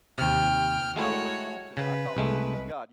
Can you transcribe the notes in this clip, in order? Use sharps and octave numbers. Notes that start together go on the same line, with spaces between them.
D#2 C3 G5 F6
G#3 A3 E4 F#4 C#5
C#3 B4
C2 G#3 A3